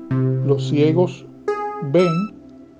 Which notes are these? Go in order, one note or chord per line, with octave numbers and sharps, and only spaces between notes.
C3
G#4
E6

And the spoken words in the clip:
los ciegos ven,